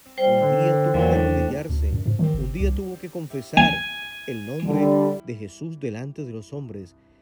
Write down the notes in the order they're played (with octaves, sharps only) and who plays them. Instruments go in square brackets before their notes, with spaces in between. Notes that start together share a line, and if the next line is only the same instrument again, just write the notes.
[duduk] G3 [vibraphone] C5 G5
[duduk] D3
[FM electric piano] E2 [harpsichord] A#2 F#3
[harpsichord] A2 [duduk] D4
[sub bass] D2
F#2
G#2
D#3
G1
C2
[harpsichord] G#5
[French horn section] D3 G3